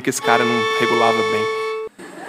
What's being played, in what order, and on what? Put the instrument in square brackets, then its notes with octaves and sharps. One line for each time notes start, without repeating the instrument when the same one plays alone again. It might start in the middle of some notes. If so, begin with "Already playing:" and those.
[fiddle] A4 C#6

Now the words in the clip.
que esse cara não regulava bem.